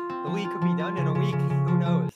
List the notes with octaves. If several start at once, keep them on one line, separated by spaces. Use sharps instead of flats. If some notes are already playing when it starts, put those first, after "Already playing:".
Already playing: F4
C4
F3
F4
F3
F4
C#3
C#3
C#3
C#3
F3
F3